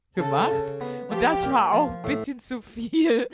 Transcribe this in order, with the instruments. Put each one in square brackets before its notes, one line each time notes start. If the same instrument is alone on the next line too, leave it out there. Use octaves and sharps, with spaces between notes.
[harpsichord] C#3 [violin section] A4
[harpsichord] C#3
B3
[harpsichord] F3 [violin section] G4
[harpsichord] A#2
F3
A2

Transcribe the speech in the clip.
gemacht. Und das war auch ein bisschen zu viel.